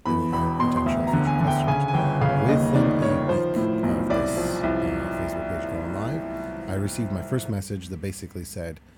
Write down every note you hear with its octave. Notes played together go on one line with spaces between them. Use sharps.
E2 B5
E1 B5
B2 C6
C6
D2
A#5
D3
G#5
D3
G5
C#3 G#5
G#5
G1 G5
C#3 F5
D#2 D#5
D#3 D5
D#3 C#5
F3 C5
A2
B1
C2 D5
F3
C2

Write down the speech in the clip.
They were my potential future customers. Within a week of this uh, Facebook page going live, I received my first message that basically said,